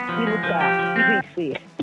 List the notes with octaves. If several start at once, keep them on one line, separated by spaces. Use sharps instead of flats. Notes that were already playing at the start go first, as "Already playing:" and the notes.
Already playing: B3
F3
G#3
F3
G4
F3
C4